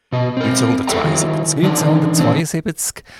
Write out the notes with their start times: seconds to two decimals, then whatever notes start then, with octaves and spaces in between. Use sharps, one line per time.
0.12 B2 D#5
0.37 C4 A#4
0.87 G#4 A4 D5 E5 G5 A#5
1.04 D#3 F#3 E4
1.63 D#3 E3 D4 D#4 D5
2.20 A2 E3 C4 D4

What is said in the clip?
1972. 1972.